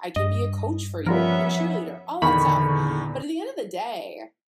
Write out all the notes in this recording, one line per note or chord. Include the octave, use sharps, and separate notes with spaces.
G2 D#5
F3 G3 B3 C#4 F4 A#4 E5
E2 A#2 D3 D#3 B5 C#6